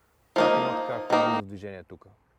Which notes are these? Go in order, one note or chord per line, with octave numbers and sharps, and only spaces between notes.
F3 A#3 D#4
D#3 A#3 D#4